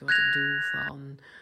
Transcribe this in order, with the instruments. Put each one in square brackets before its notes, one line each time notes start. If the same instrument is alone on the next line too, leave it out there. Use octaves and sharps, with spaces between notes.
[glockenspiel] F#6 G#6 A#6 F7